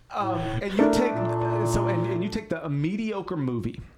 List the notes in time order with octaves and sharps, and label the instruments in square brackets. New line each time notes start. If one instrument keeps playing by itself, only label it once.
[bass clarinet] A2
[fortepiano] A3 D4 E4 [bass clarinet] A#4
[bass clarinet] A#2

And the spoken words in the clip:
Um, and you take uh, so and, and you take the a mediocre movie